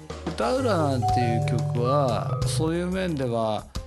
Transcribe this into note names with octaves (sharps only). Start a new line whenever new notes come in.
G#5
G#2
G4
F#5
D3
D6
C3
B2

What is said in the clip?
「歌うら」なんていう曲はそういう面では